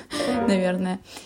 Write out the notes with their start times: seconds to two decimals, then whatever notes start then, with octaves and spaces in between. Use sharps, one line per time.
0.13 D4
0.20 C#4
0.27 B3
0.34 A#3
0.41 G3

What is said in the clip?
наверное.